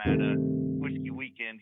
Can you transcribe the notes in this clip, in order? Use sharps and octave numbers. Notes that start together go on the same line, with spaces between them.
G2 C3 D#3 A3